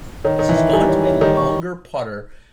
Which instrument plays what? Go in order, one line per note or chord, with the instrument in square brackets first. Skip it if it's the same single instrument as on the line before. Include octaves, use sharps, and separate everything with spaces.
[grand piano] D#3 [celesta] C#5
[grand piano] D#3 [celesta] C#5
[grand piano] E3
[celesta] E5
[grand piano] D#3 G3 [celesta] G#5
[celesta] C#5
C#5
[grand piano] D#3 G3 [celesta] C#5
[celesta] C#6